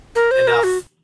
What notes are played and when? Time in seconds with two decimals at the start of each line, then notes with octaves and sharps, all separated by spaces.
0.16 A#4
0.31 C5
0.47 A#4
0.64 F#4